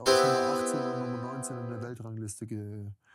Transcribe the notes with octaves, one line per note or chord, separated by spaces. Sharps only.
B3 C4 E4 G4 B4 C5